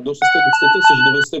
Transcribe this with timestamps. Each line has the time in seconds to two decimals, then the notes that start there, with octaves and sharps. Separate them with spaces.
0.22 F#5 F#6
0.53 A5
0.84 A5